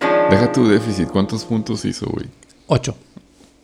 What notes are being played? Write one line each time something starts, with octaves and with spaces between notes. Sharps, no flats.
D#3 F3 G#3 C#4 D4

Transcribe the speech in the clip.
Deja tu déficit. ¿Cuántos puntos hizo, güey? 8.